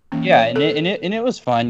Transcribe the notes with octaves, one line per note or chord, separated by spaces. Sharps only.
E3 A#3 C#4
C#5
A4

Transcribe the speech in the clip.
Yeah, and it, and it and it was fun.